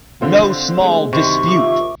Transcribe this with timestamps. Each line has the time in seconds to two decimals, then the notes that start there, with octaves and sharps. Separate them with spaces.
0.21 D3 C4 F4
0.78 C3 G#3 A3
1.13 F#2 C3 D#3 C6 C#6
1.48 F4 E5 D6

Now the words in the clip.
no small dispute,